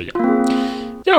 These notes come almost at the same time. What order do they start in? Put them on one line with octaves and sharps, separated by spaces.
F4 A#3 C4 G#4